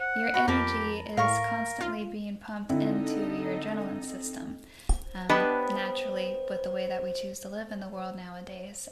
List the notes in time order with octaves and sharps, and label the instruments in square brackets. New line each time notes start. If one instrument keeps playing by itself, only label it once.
[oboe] F#5
[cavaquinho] F#4 B5
[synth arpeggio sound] F2 [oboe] G4 [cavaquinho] A#4 A5 B5
[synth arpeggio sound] A2 [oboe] A#4 [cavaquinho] F5 C#6
[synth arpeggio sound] F4
[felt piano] D3 E4 [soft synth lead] C4 [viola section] D#4 A4 D#5
[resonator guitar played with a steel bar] B3 D4 G4 B4 D#5 A5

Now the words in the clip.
your energy is constantly being pumped into your adrenaline system um, naturally with the way that we choose to live in the world nowadays.